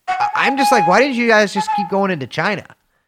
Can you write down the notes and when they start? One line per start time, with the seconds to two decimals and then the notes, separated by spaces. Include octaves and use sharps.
0.08 F#5
0.20 G#5
0.33 A5
0.45 G#5
0.57 G#5
1.57 A5
1.67 A5
1.73 G#5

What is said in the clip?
I'm just like, why didn't you guys just keep going into China?